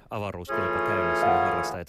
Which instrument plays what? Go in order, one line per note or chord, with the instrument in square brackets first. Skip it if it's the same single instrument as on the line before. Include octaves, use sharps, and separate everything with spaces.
[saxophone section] E3 A3 C#4 F4 G#4
[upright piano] F5
F#5